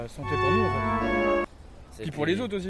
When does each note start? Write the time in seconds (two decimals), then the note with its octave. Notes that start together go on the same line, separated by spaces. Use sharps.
0.22 G1 F#4 A5 C#6
0.65 A3 A#3 E4
1.01 G#3 D4 F4 C#5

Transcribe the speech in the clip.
la santé pour nous en fait. C'est puis pour les autres aussi.